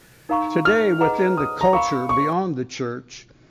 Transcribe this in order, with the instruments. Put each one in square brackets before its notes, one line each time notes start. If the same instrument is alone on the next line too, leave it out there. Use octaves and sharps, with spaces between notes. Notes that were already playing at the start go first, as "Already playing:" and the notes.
[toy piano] D#4 A#4 F5 A#5 C#6
[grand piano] F6
[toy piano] G#4 B4 D#5 F#5 A#5
[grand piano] D#6
A#5
[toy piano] A#4 F5 B5 [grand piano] C#6
[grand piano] C#6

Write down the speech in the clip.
Today, within the culture beyond the church,